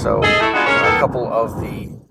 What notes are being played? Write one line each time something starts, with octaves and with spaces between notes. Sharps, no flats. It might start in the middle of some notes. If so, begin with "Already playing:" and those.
G#4 A4 D#5
A3 E4
G#3 B3 D4 D#4 F4 F#4
G#3 C#4 A#4 C#5
D#3 A#3 B3 A4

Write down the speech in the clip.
So a couple of the